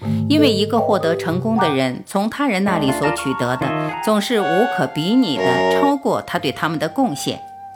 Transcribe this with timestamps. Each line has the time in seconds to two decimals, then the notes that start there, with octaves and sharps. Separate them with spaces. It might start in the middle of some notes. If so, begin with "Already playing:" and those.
0.02 G#2 D3 D#3 A3
0.35 A4 D#5
0.78 B4 C#5 D#5 E5 G5
1.01 G4 B4 D#6
1.28 G2 C3
1.56 F#5 G5 A#5 D6 F#6 G6
2.68 G#3 D4
2.88 A3 D4 F4
3.03 F4 D5 F5 A5 A#5
3.18 A#5 C#6 F6
3.61 D#3 F4 C#5 D#5 E5
3.89 G#4 F#5 A#5
4.37 C#5 F#5
4.86 F5
5.35 F#2 A#4 C#5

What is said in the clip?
因为一个获得成功的人从他人那里所取得的总是无可比拟的超过他对他们的贡献。